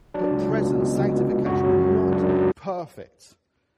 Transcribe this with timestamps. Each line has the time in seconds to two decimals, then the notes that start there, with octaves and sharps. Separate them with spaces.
0.14 F#3 D4
0.31 C#2
0.48 C#2
0.65 B2
0.81 B2
0.97 C#2
1.13 C#2
1.30 C#2
1.46 F#2 F#4
1.63 F#3
1.79 F#2
1.96 F#2
2.12 F#2 D4
2.29 F#3